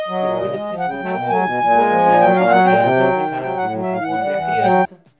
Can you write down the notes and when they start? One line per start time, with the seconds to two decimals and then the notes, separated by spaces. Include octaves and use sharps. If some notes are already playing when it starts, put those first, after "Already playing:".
Already playing: D#5
0.08 F#3
0.23 A#2
0.38 C#3
0.53 G#3
0.69 F3
0.79 C#3 F#5
0.89 G5
0.99 F#3
1.15 B2
1.29 F#3 G#5
1.44 B2
1.60 A#2
1.76 G#3
1.90 F3
2.05 A#2
2.21 F#3 G5
2.36 A#2 F5
2.50 F#3 F#5
2.66 A#2 G5
2.81 C3
2.97 F#3
3.12 D#3
3.27 C3
3.42 F#3 G5
3.57 A2 F#5
3.73 F#3
3.83 E5
3.88 A2 F5
4.03 A2 F#5
4.18 G3
4.33 E3
4.49 A2
4.63 F#3 G5